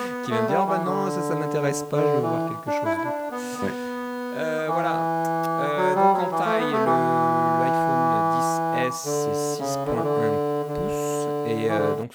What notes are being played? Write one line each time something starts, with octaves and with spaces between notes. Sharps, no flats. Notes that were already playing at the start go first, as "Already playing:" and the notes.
Already playing: B3
A3
G3
E3
D3
D3
E3
D4
E4
E4
D4
B3
B3
E3
F#3
G3
F#3
E3
A3
B3
A3
E3
D3
C#3
D3
E3
D3
D3
E3
D3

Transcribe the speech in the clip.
qui va me dire ah bah non ça ça m'intéresse pas je veux voir quelque chose d'autre Ouais. Voilà donc en taille le l'iPhone 10s c'est 6.1 pouces et euh, donc